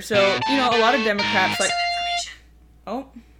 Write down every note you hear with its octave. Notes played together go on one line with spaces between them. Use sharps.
B2
A2 A5
A3
G#2 A#4
F5
F5